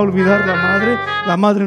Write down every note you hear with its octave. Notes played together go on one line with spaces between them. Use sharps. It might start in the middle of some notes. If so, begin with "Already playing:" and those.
Already playing: F#2 C#3 E3
E4
F4
F#4
F4
G4
G#4
G#4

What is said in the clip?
olvidar la madre? La madre